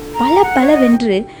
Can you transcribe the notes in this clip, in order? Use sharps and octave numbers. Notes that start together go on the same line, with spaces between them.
A#5
F#5
C#5
D#5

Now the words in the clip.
பல பலவென்று